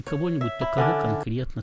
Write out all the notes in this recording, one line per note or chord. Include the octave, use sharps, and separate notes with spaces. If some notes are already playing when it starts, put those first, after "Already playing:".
C#5
E5
E4
D3 C#4 D4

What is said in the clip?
кого-нибудь, то кого конкретно?